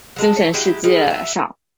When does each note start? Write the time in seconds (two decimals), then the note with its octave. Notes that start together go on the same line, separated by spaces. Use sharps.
0.16 F#3 G#3 A5
0.37 C#5
0.53 F#3 G#3 E4 G4
0.84 G3 G#3
1.07 F#3 E5